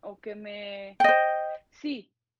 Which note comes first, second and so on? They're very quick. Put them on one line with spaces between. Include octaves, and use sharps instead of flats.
G5 D#5 C5